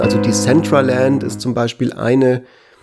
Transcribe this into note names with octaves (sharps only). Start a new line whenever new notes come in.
G#2 C4 B4 E7